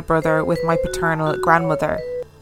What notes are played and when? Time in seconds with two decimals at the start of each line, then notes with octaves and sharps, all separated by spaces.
0.22 C5
0.56 B4
0.70 C5
0.87 F#4
1.01 A5
1.26 F#4
1.46 F#5
1.58 C#5
1.80 D#5
1.98 B4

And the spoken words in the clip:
brother with my paternal grandmother.